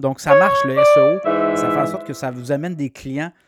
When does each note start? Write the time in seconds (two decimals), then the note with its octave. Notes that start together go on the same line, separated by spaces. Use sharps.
0.30 C#5
0.76 D5
1.24 G#2 E3 E5